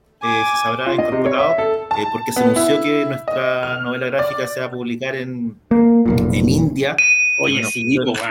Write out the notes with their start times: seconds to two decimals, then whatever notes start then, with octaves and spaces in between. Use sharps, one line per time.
0.23 G#5 D6
0.86 F4
0.98 D#5
1.12 C3
1.25 C#5
1.39 E5
1.58 A4
1.91 A5
2.36 B3
2.56 E4
3.28 D#5
3.63 F6
4.19 D5
5.71 A#3
6.06 F1 B1 A#2
6.98 D#7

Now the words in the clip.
eh, si se habrá incorporado, eh, porque se anunció que nuestra novela gráfica se va a publicar en, en India. Oye, sí, o